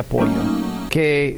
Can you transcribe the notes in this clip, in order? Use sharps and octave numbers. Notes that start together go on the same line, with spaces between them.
F#3 A3 A#3 C#4 D#4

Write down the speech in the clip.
apoyo, que